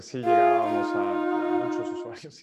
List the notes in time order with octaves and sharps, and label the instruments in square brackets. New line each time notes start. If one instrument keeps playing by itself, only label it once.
[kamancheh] F4 [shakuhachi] G#4
[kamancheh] D#4 [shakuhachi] F4
[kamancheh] D#4